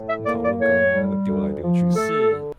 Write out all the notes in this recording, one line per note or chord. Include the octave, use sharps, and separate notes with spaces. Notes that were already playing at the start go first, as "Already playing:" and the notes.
Already playing: A2
E5
A#3 D5
D5
A2 C#5
G3
D2
F3
A3 A4
D3